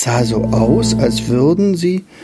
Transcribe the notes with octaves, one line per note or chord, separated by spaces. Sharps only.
A#1 A3